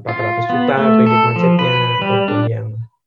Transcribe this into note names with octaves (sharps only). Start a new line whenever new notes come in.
F4
B3
A3
A4
F3
B4
G3
D4